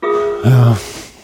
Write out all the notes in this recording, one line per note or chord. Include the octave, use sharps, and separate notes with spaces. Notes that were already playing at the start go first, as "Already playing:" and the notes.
F4 G#4 A#4 E5 D#6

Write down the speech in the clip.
Ja,